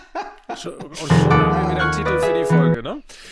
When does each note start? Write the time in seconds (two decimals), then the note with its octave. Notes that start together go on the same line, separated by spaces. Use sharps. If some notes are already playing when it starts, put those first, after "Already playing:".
1.09 F1 D#3 F3 G#4 A4 A#6
1.30 D#2 A4 F#5 D6
1.79 C#6 F6 F#6 G#6
2.05 B4 D5 D#5
2.22 G#4 E5
2.49 E3 B3